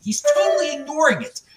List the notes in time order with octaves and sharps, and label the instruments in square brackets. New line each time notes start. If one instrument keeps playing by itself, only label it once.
[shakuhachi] D5
D5
E5
D5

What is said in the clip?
He's totally ignoring it.